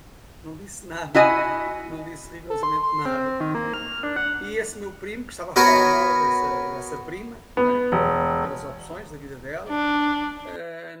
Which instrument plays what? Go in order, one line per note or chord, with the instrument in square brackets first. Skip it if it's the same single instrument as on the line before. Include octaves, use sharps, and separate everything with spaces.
[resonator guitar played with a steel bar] E4 F#4 D#5 G#5
[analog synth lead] A4
C6
C6
C4
D#3
A#3
F6
D4
F#5
[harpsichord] B3 F#4 A#4 B4 C#5
[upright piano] B3
E1
[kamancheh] D4